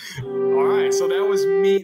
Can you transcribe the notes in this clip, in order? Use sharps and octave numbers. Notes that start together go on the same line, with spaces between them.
C#3 F#3 B3 G4